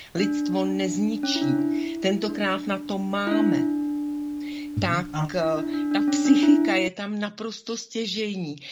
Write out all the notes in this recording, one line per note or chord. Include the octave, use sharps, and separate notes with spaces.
D4
C#4
E4
D4
E4
D4
E4
D4
E4
D4
D4
D4
C#4
D4
E4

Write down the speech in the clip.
lidstvo nezničí. Tentokrát na to máme tak eh, ta psychika je tam naprosto stěžejní.